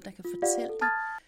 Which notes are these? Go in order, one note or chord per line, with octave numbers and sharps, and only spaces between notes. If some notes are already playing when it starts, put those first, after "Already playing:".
F4
F4 G4 D5 F5 F#5
A4
A5 D#6 F6 G#6 A6